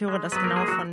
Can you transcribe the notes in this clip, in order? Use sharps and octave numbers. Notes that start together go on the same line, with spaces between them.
G#3
F#3 B3 B4
A#3 A#4
G#3 A#3 G#4
F#3 F#4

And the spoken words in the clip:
höre das genau von